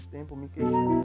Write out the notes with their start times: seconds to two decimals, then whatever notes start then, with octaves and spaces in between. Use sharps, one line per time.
0.59 B2 F#3 A4
0.72 A#5
0.88 E4